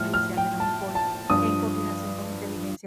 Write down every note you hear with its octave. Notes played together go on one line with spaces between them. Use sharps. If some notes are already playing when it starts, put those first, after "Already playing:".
Already playing: A2 F3 F6
F6
G5
A5
A5
G2 F3 D#6